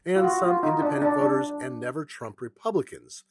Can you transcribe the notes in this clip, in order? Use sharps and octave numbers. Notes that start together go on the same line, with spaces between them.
F4
F#4
F4
D#4
D4
D4
D4